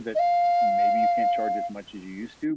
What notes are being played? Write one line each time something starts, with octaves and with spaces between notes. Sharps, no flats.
D#5
F5